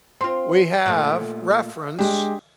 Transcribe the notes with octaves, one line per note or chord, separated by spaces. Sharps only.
C4 F4 C6
A#2 A3
G#3 D4 G4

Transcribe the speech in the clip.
we have reference